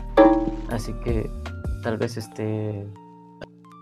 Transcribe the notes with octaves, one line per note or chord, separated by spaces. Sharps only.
D#4 E4 A4 C#5 G5 D6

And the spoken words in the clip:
Así que tal vez este